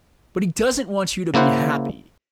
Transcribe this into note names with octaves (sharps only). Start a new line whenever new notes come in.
C#3 A#3 E4 C5 F#5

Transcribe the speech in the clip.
But he doesn't want you to be happy.